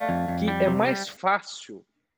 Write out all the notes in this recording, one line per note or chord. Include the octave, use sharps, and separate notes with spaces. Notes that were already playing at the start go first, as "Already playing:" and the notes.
Already playing: A3 D5 F5
F2
F2
G3
C3
G3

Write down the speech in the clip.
que é mais fácil